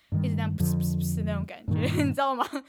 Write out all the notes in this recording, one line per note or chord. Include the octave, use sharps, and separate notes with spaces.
G2 D#3 G3
F2 D3 F3
G2 A#2 D#3